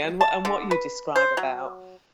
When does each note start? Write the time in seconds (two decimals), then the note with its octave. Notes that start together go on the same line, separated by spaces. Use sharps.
0.21 A5
0.45 D3
0.71 B4
1.16 C5
1.37 F#3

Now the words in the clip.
and and what you describe about